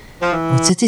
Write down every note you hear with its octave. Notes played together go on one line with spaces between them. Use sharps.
F3
E3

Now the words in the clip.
הוצאתי